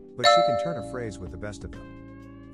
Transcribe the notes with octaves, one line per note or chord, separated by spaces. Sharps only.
D5 F5 E6